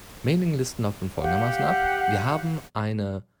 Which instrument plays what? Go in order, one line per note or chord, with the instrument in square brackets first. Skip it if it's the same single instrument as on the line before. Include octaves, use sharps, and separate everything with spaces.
[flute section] G4 F5 F#5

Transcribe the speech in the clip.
Mailinglisten laufen folgendermaßen ab. Wir haben eine